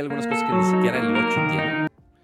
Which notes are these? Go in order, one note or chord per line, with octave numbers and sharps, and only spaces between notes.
A#3
A4
F#3
D#4
A#3
A#4
D#3
D#4